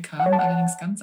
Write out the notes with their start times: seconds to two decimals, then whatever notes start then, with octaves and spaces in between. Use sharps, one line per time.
0.20 F#5
0.26 C#5
0.33 A5
0.39 F#5